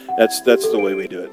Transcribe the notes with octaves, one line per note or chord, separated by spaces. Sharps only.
F#5
G#6
G4
A4
D7